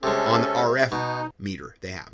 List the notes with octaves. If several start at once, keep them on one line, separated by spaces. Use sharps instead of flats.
C3 G#3 C#4 A4
B2 D#4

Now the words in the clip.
on the RF meter they have.